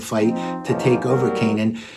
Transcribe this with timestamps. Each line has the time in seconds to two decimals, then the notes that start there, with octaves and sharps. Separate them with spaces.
0.19 F3 C4 D#4
0.66 E2 B2 F3 A#3 C#4 D#4
1.08 B1 F#3 G3 A#4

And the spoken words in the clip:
fight to take over Canaan,